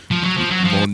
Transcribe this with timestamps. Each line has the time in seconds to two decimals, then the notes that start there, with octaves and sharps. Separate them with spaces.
0.11 F3
0.24 F#3
0.37 F3
0.51 F#3
0.64 F3